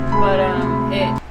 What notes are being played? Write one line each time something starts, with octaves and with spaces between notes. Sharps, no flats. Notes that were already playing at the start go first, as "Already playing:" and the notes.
Already playing: D2 C3
G#3 B5
C3
C3 A5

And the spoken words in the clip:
But um, it